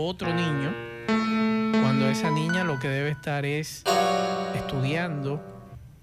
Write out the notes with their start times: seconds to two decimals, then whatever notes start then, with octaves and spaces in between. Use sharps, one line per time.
0.24 A#2
1.08 A3
1.73 A3
2.25 B5
2.49 F#6
3.86 G2 F#3 F4 C#5 D#5